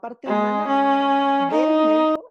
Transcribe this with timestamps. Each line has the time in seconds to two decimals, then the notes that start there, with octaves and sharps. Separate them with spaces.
0.26 G#3
0.68 C#4
1.51 D#4